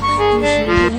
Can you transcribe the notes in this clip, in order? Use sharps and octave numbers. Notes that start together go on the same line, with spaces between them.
C#6
G#4
D4
F3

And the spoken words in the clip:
不是也